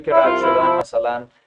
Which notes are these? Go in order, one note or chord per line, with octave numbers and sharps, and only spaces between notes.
E4
C2 F4
F3 E4
F3 E4